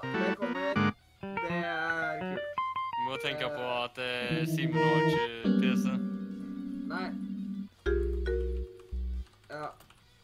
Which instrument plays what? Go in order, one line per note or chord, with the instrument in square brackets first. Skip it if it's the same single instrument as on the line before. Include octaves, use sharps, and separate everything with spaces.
[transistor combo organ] C3 A#4
F#3 G3 A3 E4 F#4 A4
A#3 B3
C#4 A#5
G#2 D3 G#3 A#3 F#5 D6
[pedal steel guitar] G3
A#4
F3
G5
F#6
F5
F#3
D5
C6
C6
A#5
A#4
[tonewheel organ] D#3 E3
[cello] A#4
[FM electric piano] F#3 G3 A#3 B3 C#4
[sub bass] B1 [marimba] F4 G4 G#4
[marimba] F#4 A#4
[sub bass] B1